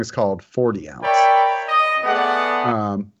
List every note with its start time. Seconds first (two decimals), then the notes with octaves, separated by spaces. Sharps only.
1.02 A#4 C#5 D5 E5 G5 B5
1.67 D#5
2.05 A3 B3 G#4 D5 F#5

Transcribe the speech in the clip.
is called 40 Ounce um,